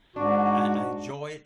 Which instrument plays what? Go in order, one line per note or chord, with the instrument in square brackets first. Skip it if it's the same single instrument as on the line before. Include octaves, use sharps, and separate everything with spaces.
[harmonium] G#2 F#4 [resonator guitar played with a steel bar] D4